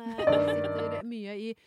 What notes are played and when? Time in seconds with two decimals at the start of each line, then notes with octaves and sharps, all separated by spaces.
0.18 D#5
0.27 G2 D#3 D5